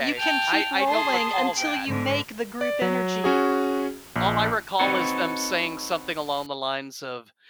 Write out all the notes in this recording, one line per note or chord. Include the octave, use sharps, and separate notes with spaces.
G5 A5 F6
G#4 A5 C6 D#6
G5
G#2 D3
D5
F#3
C#4 F#4 G#4
A#1
C4 D#4 F#4 A4 B4 C#5